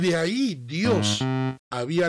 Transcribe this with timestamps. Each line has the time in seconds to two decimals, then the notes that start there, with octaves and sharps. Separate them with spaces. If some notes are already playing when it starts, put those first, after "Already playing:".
0.85 G#2
1.20 C3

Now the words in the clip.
de ahí Dios había